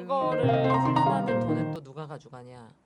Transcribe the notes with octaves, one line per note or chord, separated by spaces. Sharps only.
D#3 D#5
C5
C3
F5
D#5
C4 C5
C6
A#5
D#3 C6
A#5
G3 F5
A#2 C5
D#3